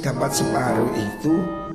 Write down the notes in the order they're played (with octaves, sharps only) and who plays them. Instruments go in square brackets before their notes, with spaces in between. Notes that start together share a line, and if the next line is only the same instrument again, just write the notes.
[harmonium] F#3 A#3 C4 D#4 G4
F2 A2 C3 G#5
A2 F3 F#3 G#3 A3 B3
G#2 A5
G3 D#5